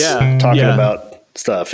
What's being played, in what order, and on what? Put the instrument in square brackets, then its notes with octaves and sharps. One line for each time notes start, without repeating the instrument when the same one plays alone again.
[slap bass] C3